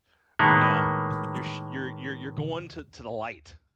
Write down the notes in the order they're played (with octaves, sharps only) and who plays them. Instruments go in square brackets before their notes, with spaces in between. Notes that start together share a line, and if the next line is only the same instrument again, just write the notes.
[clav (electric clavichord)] A2 D#3 G#3 A#3 B3